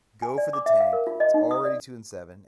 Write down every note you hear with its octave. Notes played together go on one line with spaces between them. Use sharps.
G#5
D5
D6
E5
F5
A#4
F4
D#5
D#4
D#6
D5